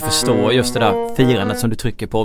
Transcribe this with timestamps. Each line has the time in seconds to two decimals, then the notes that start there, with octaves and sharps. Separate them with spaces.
0.01 D#3
0.21 B2
0.59 B2
0.74 A#3
1.17 D#3
1.40 B3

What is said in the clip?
förstå just det där firandet som du trycker på.